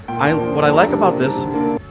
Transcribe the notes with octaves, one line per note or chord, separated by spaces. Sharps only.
A#2 G5
A#3 D4
F3
A#3 D4
C3 A#5
A#3 D4
C3
G3 D4
D3
A#3 D4